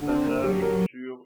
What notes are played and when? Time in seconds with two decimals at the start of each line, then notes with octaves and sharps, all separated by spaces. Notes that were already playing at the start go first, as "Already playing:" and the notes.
Already playing: D3
0.09 C4 D4
0.26 A#3
0.44 F#3 G4
0.62 A#4